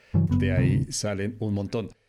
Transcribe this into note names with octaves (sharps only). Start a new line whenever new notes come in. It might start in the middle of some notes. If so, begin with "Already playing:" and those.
G2 C#3 E3 F#3
F#1 B3
D2 G2 C3 D#3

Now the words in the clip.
De ahí salen un montón.